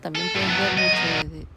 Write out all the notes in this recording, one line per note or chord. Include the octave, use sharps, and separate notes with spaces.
A4
F#2 A2
F#3 B3
D#5
F#3 B3
A#2 F#3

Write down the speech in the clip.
también puedes ver mucho de,